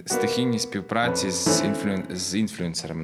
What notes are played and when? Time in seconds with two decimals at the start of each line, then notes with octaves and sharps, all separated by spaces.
0.10 A#3 B3 F#4
1.02 F2 C#4 B4
1.46 D3 E3 A3 C4 C#4